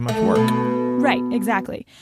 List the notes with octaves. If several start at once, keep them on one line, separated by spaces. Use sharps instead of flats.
A3
B2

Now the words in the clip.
much work. Right, exactly.